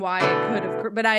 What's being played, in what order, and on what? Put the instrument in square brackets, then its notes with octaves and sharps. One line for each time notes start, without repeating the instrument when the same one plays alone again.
[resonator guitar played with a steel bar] B2 D3 E3 A3 B3 B4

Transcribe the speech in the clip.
why it could have but I